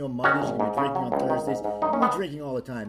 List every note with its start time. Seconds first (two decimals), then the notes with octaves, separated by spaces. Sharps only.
0.24 D#3 C#4 F#4
0.42 G#1
0.60 G#2
0.77 C#3
0.95 F#3
1.12 C#2
1.30 D#3
1.47 G#2
1.64 G#2
1.82 F#2 D#4
1.93 C#4
2.00 D#3 B3